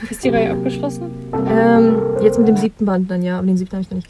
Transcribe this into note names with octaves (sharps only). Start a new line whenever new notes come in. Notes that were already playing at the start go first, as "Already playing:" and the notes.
C3 F#3 A#3 G4
C3 G3 A#3 A4
G4
G4
A4
A#4
C5
D3 A3 F#5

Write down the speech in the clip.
ist die Reihe abgeschlossen? Ähm, jetzt mit dem siebten Band dann, ja, aber den siebten habe ich noch nicht